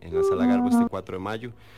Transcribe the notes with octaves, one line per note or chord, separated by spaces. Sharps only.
G4
B3
A#3